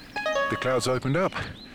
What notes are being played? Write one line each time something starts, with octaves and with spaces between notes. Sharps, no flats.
G#5
D#5
C#5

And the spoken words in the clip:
the clouds opened up,